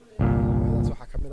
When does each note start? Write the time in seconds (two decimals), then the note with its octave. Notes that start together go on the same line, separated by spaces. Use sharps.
0.19 G1 C2 A#2